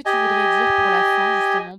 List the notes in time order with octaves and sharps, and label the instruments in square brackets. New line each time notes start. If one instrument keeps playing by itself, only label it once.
[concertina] G4 D#5 G#5